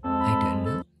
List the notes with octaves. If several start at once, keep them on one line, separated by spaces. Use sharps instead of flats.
F2 G#3 A4
B5
A4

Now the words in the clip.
I don't know.